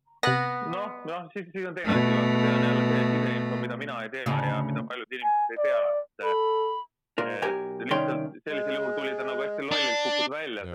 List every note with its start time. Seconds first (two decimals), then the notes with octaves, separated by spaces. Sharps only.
0.23 C3 B3 F#6 A#6
1.84 B2 A3
4.26 D2 A2 C#3
5.24 G#5
5.58 D5
6.23 A4 B5
7.18 A#2 F4 A#4
7.42 B1 G4 A#4 G#5
7.91 C2 D#3 C#4 D5 G5 C6
8.49 G#3
9.71 D4